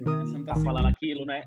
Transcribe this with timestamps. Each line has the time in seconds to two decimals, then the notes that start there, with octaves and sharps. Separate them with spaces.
0.06 D#3 A#4 D#6
0.52 A1 D#3
0.78 C2 F3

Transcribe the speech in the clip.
né? não está tá falando aquilo, né?